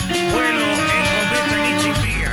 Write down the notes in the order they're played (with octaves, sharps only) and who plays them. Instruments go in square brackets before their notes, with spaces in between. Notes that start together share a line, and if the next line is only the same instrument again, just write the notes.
[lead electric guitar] F4
D#4
D4
D#4
D4
D4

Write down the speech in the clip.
vuelo en cometa en Ichimbía.